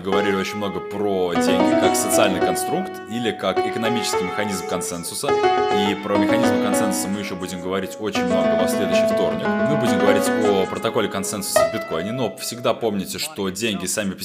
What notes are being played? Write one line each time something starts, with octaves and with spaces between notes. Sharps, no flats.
G#4
B3
C#4
D#4
E4
F#4
E4
F#4
F#4
G#4
A4
G#4
F#4
G#4
G#4
A4
D#4
C#4
B3
C#4
B3
A3
A3
B3
A3
A3
A3
A3
G#3
A3
A3
B3
B3
C#4
B3
G#4
D#5
E5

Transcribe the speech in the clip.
говорили очень много про деньги как социальный конструкт или как экономический механизм консенсуса. И про механизмы консенсуса мы еще будем говорить очень много во следующий вторник. Мы будем говорить о протоколе консенсуса в биткоине, но всегда помните, что деньги сами по